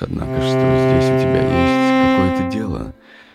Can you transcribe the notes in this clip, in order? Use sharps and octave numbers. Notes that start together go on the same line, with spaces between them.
C3
C4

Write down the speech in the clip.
однако, что здесь у тебя есть какое-то дело,